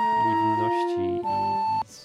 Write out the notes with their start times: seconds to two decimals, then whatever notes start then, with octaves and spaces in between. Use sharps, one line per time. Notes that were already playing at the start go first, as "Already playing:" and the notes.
Already playing: A3 A#5
0.24 E4
0.57 F4
1.24 G3 A5